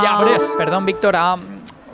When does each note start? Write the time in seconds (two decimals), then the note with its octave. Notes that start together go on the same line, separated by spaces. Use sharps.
0.20 A4
0.29 E4
0.38 D4
0.47 A4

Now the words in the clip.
perdón, Víctor,